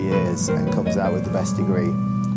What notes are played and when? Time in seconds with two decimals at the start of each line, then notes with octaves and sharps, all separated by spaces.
0.11 F3 A4 B4
0.48 D#3 A#4 C5
0.67 B4 C#5
0.85 G#2 C#5 D#5
1.04 C5 D5
1.24 G#2
1.61 G#3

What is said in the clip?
years and comes out with the best degree.